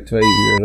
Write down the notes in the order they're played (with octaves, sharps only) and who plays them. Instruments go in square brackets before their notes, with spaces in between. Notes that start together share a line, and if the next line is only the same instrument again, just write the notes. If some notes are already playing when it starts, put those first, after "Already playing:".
[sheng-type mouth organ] B5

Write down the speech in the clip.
twee uur,